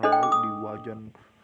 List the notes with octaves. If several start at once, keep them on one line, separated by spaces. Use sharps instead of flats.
D4 A4 C5 D#5
G5
D6
D#6